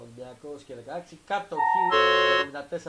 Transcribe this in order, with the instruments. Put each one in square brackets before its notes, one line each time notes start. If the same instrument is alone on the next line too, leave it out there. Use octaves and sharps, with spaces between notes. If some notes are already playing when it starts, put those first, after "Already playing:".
[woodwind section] F#5 A5 A#5
[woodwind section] F2 E6 [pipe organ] F#4 C#5 C6